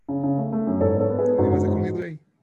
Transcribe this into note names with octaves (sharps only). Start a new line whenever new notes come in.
C#3
C#3
A3
A3
F#2
G#2 A4 C#5
B3 A4 C#5
B3
G#4 B4
B3
G#2 F#4 A4
G#2
G#2